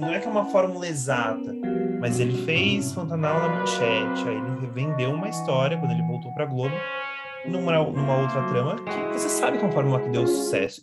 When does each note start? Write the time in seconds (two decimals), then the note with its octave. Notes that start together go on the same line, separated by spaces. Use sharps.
0.02 E4 B4 F#5 A5
0.27 C#4
1.09 B3 C#4 A#4
1.63 F3 G3 B3 F#4 F5
2.09 B2 G3 C#4 F#4
2.55 G#2 C3 C#4 E4
3.23 F#3 A#3 F4 A#4 B4 D5 D#5
3.80 C4
4.77 D4 D#5 C#6
5.16 E3 F#5 G#5
6.64 C#4 C5
7.44 C3
7.69 G1
7.95 A3 A#3 C5
8.39 F#3
8.87 G#3 E4 F#4
10.16 C#4 F4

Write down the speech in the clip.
não é que é uma fórmula exata, mas ele fez Fantanal na manchete, aí ele vendeu uma história quando ele voltou para Globo numa, numa outra trama que você sabe que é uma fórmula que deu sucesso.